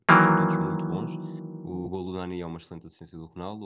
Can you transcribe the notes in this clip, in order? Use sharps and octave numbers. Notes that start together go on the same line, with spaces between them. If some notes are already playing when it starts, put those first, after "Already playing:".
D#3 E3 F#3 A#3